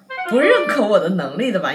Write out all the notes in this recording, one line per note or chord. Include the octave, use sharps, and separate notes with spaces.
C5
F#5
F4
A#4
D5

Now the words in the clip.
不认可我的能力的吧？